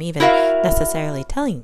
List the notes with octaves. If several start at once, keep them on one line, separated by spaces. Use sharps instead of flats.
E4 F#4 A#4 E5 F5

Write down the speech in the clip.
even necessarily telling